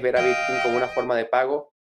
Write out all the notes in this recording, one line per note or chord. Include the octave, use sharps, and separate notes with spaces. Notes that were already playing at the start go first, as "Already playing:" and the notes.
D#5 F5 G5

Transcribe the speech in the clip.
ver a Bitcoin como una forma de pago